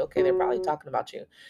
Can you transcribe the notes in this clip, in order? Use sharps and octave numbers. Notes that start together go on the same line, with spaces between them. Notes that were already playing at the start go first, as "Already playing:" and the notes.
F#3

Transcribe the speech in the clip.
Okay, they're probably talking about you.